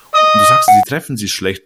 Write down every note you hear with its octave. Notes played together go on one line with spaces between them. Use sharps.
D#5 D#6
F#5